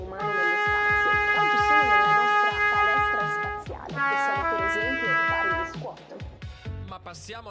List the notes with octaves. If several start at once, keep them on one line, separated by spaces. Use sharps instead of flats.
G#4
C#4
E4